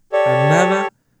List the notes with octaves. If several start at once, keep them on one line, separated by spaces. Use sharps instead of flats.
G4 A4 C#5 D5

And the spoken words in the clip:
a nada